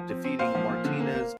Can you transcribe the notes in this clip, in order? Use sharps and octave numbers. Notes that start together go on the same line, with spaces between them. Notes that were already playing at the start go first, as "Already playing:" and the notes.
Already playing: F3
C4
C4
A#2 C5 F5
F3
A#2
D3
A#3
A#3